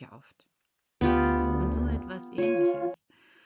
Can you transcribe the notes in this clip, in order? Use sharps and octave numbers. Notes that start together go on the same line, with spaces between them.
D2 B3 F4 G4
F4 C#5 G#5